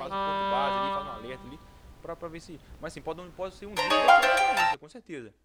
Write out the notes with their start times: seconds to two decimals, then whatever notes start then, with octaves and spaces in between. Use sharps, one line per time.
0.11 G3
3.77 D4 C5 A#5
3.90 D#4 G#4 C#5 D5
4.08 F5 G5 C6 F6
4.22 C5 D5 E5
4.37 G5
4.57 A5 A#5 E6